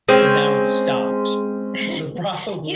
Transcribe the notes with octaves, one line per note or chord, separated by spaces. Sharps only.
G#3 C4 C#4 C#5